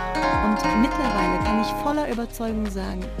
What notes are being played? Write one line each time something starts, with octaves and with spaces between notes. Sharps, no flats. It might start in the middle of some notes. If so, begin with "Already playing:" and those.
Already playing: F#3 F#4 G#4
D#4
C#4 F4
F4
F3 D#4
F4
G#3
F4
D#4
G#3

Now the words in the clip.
Und mittlerweile kann ich voller Überzeugung sagen,